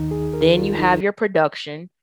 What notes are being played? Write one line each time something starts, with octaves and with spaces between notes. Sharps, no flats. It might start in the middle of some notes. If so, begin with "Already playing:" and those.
Already playing: D#2 D#3 D#4
G#4
A#4
F4
D#4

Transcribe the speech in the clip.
Then you have your production.